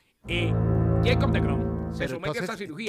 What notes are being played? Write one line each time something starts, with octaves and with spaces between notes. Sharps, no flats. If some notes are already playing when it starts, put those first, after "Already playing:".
A1 D#2 A2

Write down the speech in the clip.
Eh, Jacob de Grom se somete a esta cirugía.